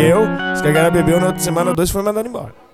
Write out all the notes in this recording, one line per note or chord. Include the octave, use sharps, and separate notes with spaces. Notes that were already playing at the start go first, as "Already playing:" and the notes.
Already playing: F3
C#4
F#3 F#5
D#3
F5
F#3
D#3 F#5
D#3
B3